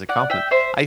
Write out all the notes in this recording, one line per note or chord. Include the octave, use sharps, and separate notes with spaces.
D5 F#5
E5 G5
C5 E5